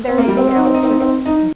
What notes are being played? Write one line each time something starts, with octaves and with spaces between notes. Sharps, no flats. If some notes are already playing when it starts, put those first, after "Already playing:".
C4
A#3
G3
C4
C4
D#4
C4
D#4
C4
D#4
C4
D#4